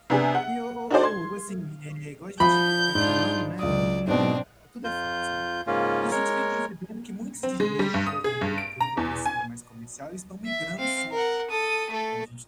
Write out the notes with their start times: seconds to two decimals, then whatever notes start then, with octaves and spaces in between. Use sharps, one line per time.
0.10 C3 B3 D4 G#4
0.35 F#5
0.91 D4 D#4 F#4 G#4 C5 D5
1.03 C6 G#6
2.40 F3 B5 G6
2.95 G#2 D4 F4
3.59 C#2 F#3 D5 D#6
4.07 G#2 B2 C4 D4
4.84 F2 F4 G6
5.67 G#2 C#3 A#3 C#4 F4
6.11 G#3 A#4 C#5
7.43 C4
7.60 G#3
7.79 G3
7.94 G2
8.06 D#6
8.24 G#4
8.41 G2
8.58 D7
8.80 A#5
8.97 E2
9.26 G#5
10.46 E5
10.79 C4 F5
11.12 A#4 F#5
11.50 A4 D#6
11.91 A3 A4